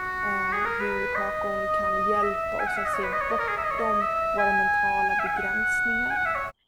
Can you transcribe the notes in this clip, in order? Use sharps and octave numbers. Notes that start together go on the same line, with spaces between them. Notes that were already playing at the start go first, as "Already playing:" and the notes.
Already playing: F#4
G#4
A#4
B4
D#5
E5
G#5
F#5
E5
D#5
C#5
B4
D#5
C#5
D#5
A#4
G#4
E5
D#5
C#5
D#5
E5
G#5
G#5
E5
G#5
F#5
G#5
F#5
E5
C#5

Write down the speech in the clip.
eh, hur kakon kan hjälpa oss att se bortom våra mentala begränsningar.